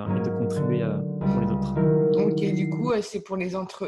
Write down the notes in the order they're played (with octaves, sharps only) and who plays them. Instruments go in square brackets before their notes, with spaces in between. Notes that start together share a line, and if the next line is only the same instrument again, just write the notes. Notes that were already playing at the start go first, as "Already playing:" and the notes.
[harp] G#2 F#3 A#3 C#4
D3
C#2 G3
D#3 F#3 E4 A#4
C7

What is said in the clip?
et de contribuer pour les autres. Ok, du coup, c'est pour les, entre...